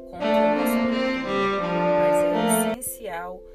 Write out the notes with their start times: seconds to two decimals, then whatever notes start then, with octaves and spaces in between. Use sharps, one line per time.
0.20 A3 D4
0.56 A#3 C4
0.91 C4
1.26 G3
1.62 F3 D4
2.32 A3 A#3